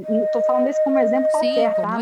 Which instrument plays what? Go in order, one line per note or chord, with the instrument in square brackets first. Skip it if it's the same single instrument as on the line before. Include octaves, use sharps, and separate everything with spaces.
[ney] D#5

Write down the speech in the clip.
Estou falando isso como exemplo Sim, qualquer, como tá?